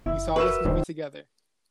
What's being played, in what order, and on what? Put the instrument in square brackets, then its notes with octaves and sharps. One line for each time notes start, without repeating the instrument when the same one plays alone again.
[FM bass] F#1 [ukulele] E4
[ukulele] F#4 A#4 [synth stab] B4 [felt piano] E5 E6 E7
[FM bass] D#1 [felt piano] A#1 D#3 C5 [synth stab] G2